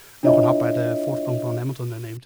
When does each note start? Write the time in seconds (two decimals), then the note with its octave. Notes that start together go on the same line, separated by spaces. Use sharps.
0.23 D4 E4 F4 C#5 D#5 E5